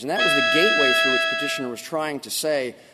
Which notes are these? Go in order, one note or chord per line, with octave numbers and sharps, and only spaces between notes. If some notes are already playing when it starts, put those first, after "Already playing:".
E5 G#6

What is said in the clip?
And that was the gateway through which petitioner was trying to say